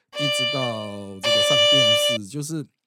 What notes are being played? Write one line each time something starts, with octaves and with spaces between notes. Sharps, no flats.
D5
D5